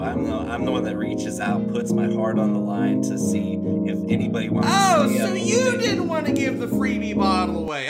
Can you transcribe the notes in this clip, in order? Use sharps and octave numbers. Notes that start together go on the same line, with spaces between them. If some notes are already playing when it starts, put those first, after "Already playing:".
Already playing: F1 D#2 C#3
F1 D#2 C#3
A#2 F#3 C4 D#4 G#4
A#2 F#3 C4 D#4 G#4
A#2 F3 G#3
A#2 F3 G#3
C3 D#3 G#3 C4
C3 D#3 G#3 C4
F#2 D#3 G#3
F#2 D#3 G#3
A#1 A#2 G#3
A#1 A#2 G#3
A#2 G#3 C4 F4 C5
A#2 G#3 C4 F4 C5
C2 A#2 F#3 C#4
C2 A#2 F#3 C#4
D#2 C#3 G#3 D#4
D#2 C#3 G#3 D#4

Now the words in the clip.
I'm the I'm the one that reaches out, puts my heart on the line to see if anybody wants. Oh, to stay so up. you didn't want to give the freebie bottle away.